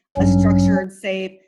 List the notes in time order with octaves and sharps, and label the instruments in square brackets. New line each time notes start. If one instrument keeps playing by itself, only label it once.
[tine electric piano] A1 G2 [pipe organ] F#3 C#4